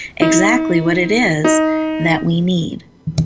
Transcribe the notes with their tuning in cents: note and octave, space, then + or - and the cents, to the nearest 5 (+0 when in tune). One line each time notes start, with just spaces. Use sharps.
D#4 +45
D#4 +15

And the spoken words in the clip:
exactly what it is that we need.